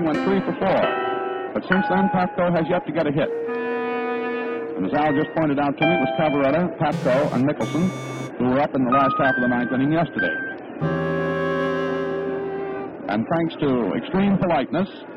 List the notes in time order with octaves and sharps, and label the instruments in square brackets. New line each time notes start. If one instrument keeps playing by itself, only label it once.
[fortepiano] C4
[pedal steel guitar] F#4 G4 B4 E5
G#5 F#6
[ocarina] A#4
[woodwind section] B3
D#2 D#3 A#5
[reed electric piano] E5 [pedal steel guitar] G5
[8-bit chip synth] C#3 E3 F3
C3 D6 C#7
[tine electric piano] D#6
G6
G6
[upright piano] E2 [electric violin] C4 [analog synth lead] G4 [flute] C#5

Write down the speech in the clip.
He went three for four. But since then, Pafko has yet to get a hit. And as Al just pointed out to me, it was Cavarretta, Pafko, and Nicholson who were up in the last half of the ninth inning yesterday. And thanks to extreme politeness